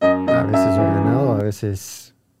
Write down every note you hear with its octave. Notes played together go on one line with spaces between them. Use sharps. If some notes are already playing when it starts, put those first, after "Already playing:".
F#2 D#5
F#2 D#5
F#2 E5
E3
C#3